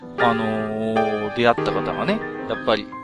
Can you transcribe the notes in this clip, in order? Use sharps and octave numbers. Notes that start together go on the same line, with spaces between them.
G4 G#4 F6 A6 A#6
G#4 D5 G5
D#3 G4 G#4